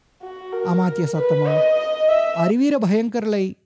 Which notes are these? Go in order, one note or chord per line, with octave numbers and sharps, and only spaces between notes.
F#4
A#4
B4
D#5
D#5
E5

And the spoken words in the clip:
అమాత్య సత్తమ అరివీర భయంకరులై